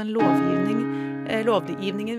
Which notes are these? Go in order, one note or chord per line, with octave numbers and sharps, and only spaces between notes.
C#3 D#4 D#5 G#5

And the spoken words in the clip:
den lovgivning, eh, lovgivningen